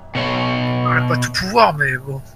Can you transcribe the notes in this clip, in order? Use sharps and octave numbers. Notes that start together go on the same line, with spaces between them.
B2 C#5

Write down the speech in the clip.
Elle n'a pas tout pouvoir, mais bon,